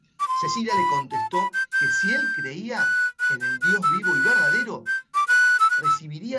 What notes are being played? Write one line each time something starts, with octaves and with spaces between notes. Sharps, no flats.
D6
C6
B5
A5
B5
G6
G6
F#6
F#6
G6
F#6
E6
F#6
G6
D6
F#6
E6
F#6
E6